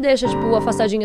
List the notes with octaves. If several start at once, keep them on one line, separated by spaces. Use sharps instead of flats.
G2 D3 G3 C4 A#5
A#5
A#5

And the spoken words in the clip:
deixa, tipo, afastadinho